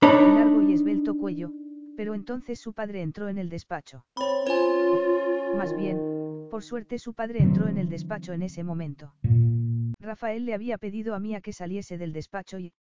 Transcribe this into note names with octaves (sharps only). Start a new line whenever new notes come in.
D4 D#4 C#5 B5
C4 C#5 B5
C#4 F4 C5 G#5
D#3
D3 E3 F#3 C4
A#2